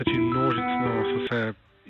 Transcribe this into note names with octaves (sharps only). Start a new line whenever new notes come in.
E4
E6
B3
G4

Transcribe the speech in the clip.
način množicno so se